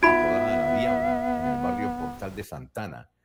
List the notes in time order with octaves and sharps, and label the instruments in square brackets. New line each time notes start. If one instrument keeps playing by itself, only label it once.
[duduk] B3 [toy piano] D#4 F#4 B5 [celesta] F4 G#6 D7 [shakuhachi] E5